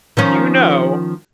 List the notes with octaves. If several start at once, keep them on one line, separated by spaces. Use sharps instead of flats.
D#3 F3 C#4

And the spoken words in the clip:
you know